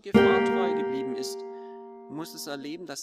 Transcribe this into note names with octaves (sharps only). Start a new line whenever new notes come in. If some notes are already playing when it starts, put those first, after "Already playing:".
A#3 G4 G5